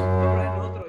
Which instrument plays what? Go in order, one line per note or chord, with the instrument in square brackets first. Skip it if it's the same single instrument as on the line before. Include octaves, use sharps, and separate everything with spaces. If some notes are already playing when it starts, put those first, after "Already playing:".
Already playing: [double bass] F#2